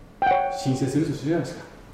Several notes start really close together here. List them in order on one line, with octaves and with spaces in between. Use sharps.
G5 F#5 C#5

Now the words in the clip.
申請するとするじゃないですか、